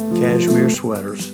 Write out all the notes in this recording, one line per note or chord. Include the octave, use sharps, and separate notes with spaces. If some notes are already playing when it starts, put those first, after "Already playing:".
Already playing: A3
F3
F3
A3